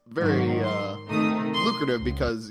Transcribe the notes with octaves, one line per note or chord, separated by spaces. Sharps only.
G#2 D#3 F#3
C6
C3 D#3 A3 D#4 D#6
C6
C#2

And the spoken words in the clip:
very uh lucrative because